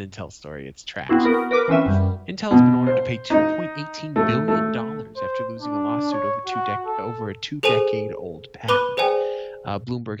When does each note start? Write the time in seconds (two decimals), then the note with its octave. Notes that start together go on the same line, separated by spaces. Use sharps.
1.09 B3 C4 E4 F#4
1.24 B3 F#4 A#4
1.51 A#4 B4 D6
1.68 E3 C4 C#4 B4 E5
1.86 F#2 G3
2.51 B2
2.87 C5
3.30 D#4
4.16 A3
4.48 A3
5.17 C5
5.60 D4
6.12 C#5
6.47 F#4
6.86 A4
7.63 G#4 A4 C5 G#5 D#7 F7
8.68 B4 B5 D6 F#6 D#7
8.97 G#4 C5 D5 G5 G#5